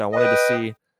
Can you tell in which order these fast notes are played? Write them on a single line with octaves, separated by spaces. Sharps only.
D#5 B4 D#6 G5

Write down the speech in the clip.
I wanted to see